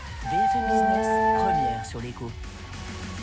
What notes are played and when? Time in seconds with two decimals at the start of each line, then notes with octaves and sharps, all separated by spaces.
0.25 G5
0.61 A3 G5
0.97 A5
1.34 G5